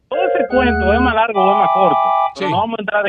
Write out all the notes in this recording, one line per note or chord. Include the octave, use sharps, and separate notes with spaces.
A#4 C5 C#5 F5
D#2 A3 G#4 F#5 F#6
E5 G5 G#5 B5 D6
A5